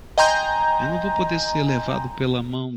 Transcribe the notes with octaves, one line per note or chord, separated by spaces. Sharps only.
D#5 G5 G#5 A#5 C6 G6